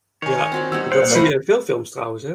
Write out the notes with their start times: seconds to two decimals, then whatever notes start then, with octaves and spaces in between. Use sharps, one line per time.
0.22 D#3 C#5 G#5
0.52 C4 F#4 D5
0.72 G3 B3 D#4 E6
0.92 C5 F5 F#5
1.15 C3 A3 F4 A#5 B5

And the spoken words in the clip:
Ja, dat zie je in veel films trouwens, hè?